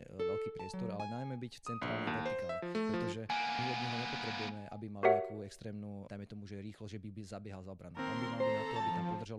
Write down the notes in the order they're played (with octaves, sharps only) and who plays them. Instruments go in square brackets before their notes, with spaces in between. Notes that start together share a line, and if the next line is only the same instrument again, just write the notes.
[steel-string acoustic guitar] A4
A5
F#3
G#5
[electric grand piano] D#6
A#1
D#2
C5
E5
F3
A3
F3
[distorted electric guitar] A#3 B3 [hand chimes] G#5
[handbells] F#4 G4 A#4 C#5 E5 F#5
[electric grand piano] D#2 C4 [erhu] A#4 [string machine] C6
[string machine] A4 [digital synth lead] C5 [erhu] A#5
[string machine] F3 [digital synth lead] A5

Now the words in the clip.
e, veľký priestor, ale najmä byť v centrálnej vertikále, pretože my od neho nepotrebujeme, aby mal nejakú extrémnu, dajme tomu, že rýchlo, že by, by zabiehal za obranu. On by mal byť na to, aby tam podržal